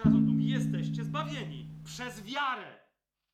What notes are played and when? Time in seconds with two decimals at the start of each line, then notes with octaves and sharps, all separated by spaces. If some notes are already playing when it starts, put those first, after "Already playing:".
0.04 D#3 A3 C#4